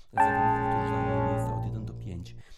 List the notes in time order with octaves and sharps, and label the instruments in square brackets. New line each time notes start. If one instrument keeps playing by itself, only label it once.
[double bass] A#1 [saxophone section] G#3 C#4 [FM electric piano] G5 A5